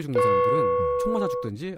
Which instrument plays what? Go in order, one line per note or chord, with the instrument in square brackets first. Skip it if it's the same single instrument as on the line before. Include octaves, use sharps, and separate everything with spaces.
[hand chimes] B4 C#6